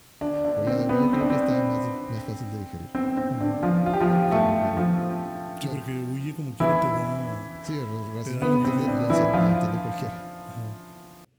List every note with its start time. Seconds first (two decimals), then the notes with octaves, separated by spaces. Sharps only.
0.21 D3 D4
0.44 D3 D4
0.67 C4
0.89 B3
1.13 C4
1.21 D4
1.30 C4
2.95 C4
3.17 C4
3.41 D3 D4
3.63 F3 F4
3.86 F4
3.93 G4
4.00 F3 F4
4.31 A3 A4
4.77 F3 F4
6.60 E3 E4
8.42 B3
8.65 C4
8.87 D3 D4
9.10 E3 E4
9.33 F3 F4